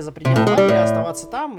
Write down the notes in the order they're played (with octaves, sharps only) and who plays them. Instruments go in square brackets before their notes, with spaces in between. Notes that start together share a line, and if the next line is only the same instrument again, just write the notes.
[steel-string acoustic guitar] C3
A2
G#3
G3
A2